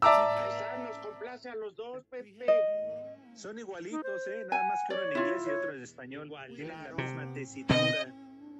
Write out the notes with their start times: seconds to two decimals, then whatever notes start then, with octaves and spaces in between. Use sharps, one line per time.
0.02 D5 E5 A5 A#5 D6 E6
2.48 D#5
3.91 D#4
4.03 C5
4.52 F#5 G#5
4.90 C#5 D5
5.15 E4 F4
5.46 C#5
6.98 C3
7.69 B2 D3 C4 D#5